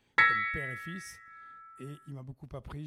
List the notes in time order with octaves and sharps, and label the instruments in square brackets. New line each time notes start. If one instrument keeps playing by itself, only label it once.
[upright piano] E6 G#6 A#6 B6 C#7